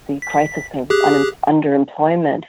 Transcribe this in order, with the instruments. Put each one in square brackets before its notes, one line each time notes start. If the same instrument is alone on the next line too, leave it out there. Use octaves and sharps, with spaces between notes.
[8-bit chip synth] B6
G4 G#4 F#6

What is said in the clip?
the crisis of un- underemployment